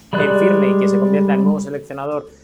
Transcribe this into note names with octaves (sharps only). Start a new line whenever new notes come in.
G3 G#3 D5 F#6